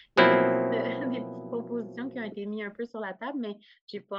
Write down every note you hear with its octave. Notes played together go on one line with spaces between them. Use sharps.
B2 F3 F#3 A#3 C4 E4